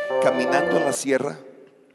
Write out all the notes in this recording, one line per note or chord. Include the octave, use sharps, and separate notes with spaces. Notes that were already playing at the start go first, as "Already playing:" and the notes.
Already playing: D5
C3
E2
F3
E2